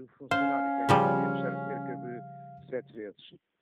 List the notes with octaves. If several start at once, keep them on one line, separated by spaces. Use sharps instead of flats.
C#4 C5 F5
C#3 F3 G3